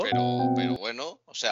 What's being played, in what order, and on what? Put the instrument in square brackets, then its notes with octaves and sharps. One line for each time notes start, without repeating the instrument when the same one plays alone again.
[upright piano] B2 F#5
C4 G5